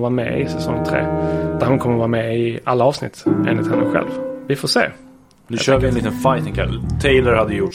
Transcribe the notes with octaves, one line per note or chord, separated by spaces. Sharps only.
E2 D#3
A2 D#3 E3 G3
C4 D4 B4 C5
C4
A1
B3
D#3
B1
D#1
B1
F1
F3